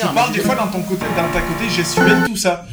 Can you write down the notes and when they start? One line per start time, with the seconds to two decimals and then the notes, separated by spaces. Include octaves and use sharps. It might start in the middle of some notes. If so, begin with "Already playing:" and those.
0.44 G#3
1.01 A#1
1.97 F3 C4 A4 F#6